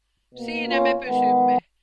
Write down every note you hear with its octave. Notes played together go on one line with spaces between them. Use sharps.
B2 A#3
C#4 F4
D#3 G#3 B3